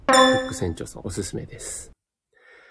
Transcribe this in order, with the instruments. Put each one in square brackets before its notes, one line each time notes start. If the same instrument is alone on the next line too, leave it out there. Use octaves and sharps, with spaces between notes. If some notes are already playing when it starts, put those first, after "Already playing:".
[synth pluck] C4 A6